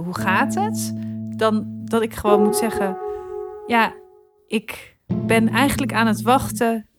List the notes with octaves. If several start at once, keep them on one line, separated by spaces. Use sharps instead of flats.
A2 A3
F#4 G#4
A#2 F3 G#3 A3